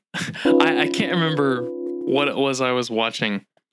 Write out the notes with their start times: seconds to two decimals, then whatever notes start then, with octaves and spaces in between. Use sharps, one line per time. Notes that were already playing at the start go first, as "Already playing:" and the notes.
0.45 C#4 D#4 F4 B4